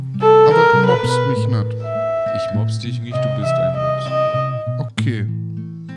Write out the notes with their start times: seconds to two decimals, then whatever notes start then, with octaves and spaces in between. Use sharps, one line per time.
0.22 A4
0.54 A#4
0.86 B4
1.83 E5
3.13 D#5
3.45 E5
3.77 D#5
4.10 D#5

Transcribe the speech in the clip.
Aber du mobst mich nicht. Ich mobs dich nicht, du bist ein Mops. Okay.